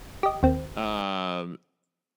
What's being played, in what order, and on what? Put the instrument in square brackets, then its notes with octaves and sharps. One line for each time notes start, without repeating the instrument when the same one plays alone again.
[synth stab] G4 D#5
D#2 C4